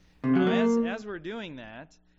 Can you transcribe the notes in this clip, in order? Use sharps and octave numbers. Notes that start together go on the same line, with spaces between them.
C3
F#3
A#3